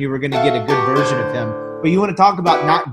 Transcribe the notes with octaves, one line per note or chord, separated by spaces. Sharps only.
F#4 A4 E5 F5
F#4 G4 B4 A5
A2 D3 C5
E4 F#4 G4 B4 D5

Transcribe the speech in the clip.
you were going to get a good version of him. But you want to talk about not